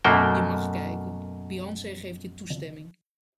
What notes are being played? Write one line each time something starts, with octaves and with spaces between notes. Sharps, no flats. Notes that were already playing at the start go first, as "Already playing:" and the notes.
F#2 B2 A3 A#3 F#4 G5